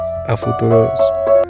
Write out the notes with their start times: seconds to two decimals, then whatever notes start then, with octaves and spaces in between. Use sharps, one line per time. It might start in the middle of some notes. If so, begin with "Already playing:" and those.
Already playing: D5 E5
0.42 D5 F#5
0.70 C#5 E5
0.99 C#5 E5
1.27 C#5 E5